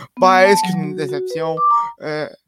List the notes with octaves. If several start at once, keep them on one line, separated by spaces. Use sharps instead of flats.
B3
A5
F#3
F#4
F#4
B4
D6
A#5